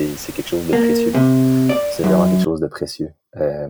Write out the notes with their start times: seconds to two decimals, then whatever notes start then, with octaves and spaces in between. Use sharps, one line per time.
0.73 A#3
1.15 C3
1.69 D5
2.04 F#2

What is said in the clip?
c'est, quelque chose de précieux. C'est vraiment quelque chose de précieux.